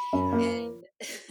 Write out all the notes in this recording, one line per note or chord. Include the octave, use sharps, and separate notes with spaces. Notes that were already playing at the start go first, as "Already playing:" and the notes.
Already playing: B5
F#2
A#3